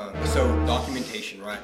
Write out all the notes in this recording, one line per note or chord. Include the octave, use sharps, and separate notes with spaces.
D#2 D#3 A3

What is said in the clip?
Um, so documentation, right?